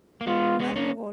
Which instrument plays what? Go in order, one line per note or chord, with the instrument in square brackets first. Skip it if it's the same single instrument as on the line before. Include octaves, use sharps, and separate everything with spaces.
[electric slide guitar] A#3
[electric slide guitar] G#3 B3 [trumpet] F4
[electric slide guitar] G#3 B3
A#3 C#4